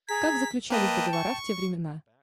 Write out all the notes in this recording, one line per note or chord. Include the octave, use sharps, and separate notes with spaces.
G#4 A#5 G#6 B6
A#3 B4 D#5 G5 A5
C#6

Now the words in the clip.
Как заключались договора в те времена?